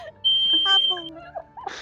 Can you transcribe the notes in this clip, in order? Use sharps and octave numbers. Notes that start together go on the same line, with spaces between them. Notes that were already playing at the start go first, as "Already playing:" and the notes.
G7